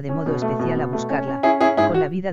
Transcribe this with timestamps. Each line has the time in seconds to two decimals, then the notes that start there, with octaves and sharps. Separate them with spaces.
0.09 C#4
0.26 B2
0.42 A3
0.59 B2
0.76 B2
0.93 A3
1.10 C#4
1.28 C#4
1.43 C#4 E4 G#4
1.61 C#4 E4 G#4
1.77 G#2 E4 G#4
1.94 F#4